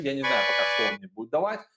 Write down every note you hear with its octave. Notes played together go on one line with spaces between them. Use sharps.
B4 D5 G#5 C#6